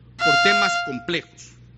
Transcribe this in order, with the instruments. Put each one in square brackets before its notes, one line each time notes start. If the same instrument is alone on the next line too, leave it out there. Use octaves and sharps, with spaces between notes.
[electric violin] F5